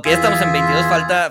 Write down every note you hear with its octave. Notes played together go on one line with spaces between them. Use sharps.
E2 E3 F4 G#4 E5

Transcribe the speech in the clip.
que ya estamos en 22, falta,